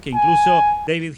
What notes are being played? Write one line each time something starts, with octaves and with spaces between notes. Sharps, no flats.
G#5